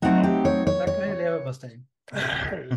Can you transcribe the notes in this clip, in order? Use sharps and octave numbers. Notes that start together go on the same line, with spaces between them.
F#3 A3 C4 D#4 F#4
G4
C#5
C#5
C#5